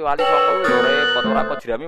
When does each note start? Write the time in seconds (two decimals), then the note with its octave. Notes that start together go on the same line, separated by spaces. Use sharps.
0.19 B4 C#5 G5 E6 F#7
0.64 B3 A#4 C#5 D#6 F6 F#6 A6
1.24 A3 C5